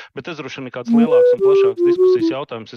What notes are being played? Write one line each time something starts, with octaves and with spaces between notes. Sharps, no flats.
A#3
B4
G4
F4
F#4
E4